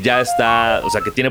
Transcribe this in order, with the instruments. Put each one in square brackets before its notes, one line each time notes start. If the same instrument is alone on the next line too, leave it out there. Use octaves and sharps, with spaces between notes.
[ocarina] D#6
F5
C#6
D5
A#5
E6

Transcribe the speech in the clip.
ya está, o sea, que tiene